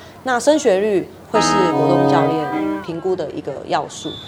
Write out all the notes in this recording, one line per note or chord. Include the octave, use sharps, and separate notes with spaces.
E2 D#4 G#4 A#5 E6
C#3 B3
G3 D#4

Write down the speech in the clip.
那升学率会是国中教练评估的一个要素，